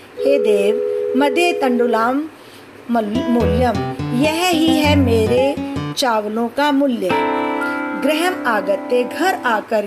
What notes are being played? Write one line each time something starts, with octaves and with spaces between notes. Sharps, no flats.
G#4 B4
E4
E2
C3
D3
A4
C4
C4
F#2
B2
G#4
C#4
D3
C4 D4 E4 A4 A#5 D7
F6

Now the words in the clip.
हे देव, मदे तंडुलाम मूल्यम। यह ही है मेरे चावलों का मूल्य। ग्रहम आगत्य घर आकर